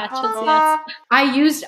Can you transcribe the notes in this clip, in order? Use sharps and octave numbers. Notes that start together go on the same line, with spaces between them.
C4
A4
A3
D#4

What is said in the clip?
patches. Yes. I used.